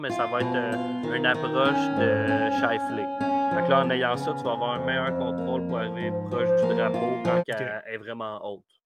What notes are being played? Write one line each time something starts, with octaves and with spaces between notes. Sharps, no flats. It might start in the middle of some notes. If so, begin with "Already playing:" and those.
F4
B2
F4
D#3
D#3
C#4
G#2
C#4
C#4
C#4
C#4
F3
B3
C#3
C#3
F2
F2
A#3
F3
G#2
F3
A#3
F4
F3